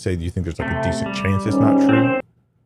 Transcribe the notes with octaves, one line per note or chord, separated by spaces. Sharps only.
C3 A3
G3
G#2 D#3 C#4
C4 C5